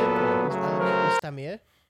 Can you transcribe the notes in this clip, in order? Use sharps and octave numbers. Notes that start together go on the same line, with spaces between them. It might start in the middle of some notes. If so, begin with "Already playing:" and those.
Already playing: A#2 F#3 B3 A4 B4
C#3 F#3 A3
A#4 C5